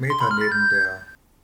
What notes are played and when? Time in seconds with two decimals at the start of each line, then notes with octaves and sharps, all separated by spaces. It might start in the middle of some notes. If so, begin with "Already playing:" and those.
0.10 C6
0.20 B5
0.31 F6
0.41 A6
0.52 G6